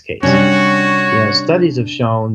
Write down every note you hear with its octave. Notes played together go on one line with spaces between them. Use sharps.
C3 G3 C#4 D4 F#4 C#5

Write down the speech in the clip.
case. You know, studies have shown